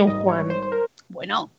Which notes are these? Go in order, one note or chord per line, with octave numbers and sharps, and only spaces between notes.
G#1 G#2 D#3 G3 D#5
C#5
C5
C5
A#4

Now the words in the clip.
un Juan. Bueno,